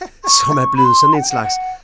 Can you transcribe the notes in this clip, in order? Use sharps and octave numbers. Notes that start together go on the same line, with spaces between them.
C#6
B5
C6
F#5
G5
F#5
F#5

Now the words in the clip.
som er blevet sådan en slags